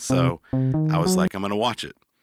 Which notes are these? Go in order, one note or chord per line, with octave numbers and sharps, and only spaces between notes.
C3
C3
D#3
F#3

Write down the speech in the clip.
So I was like, I'm going to watch it.